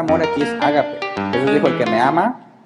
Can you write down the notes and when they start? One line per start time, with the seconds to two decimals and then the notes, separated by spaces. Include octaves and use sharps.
0.08 F2
0.24 A#4
0.41 A#3
0.62 D4
1.02 G4
1.17 G2
1.33 C#4
1.47 G#3
1.66 E3
1.86 F4